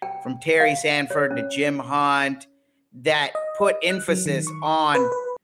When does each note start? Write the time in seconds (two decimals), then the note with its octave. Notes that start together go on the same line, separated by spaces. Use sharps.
0.02 G5
0.60 F5
1.10 C#5
1.31 C#4
3.35 D#5
3.90 F#6
4.08 F#3
4.26 D#3
4.47 C#6
4.95 B4
5.12 B4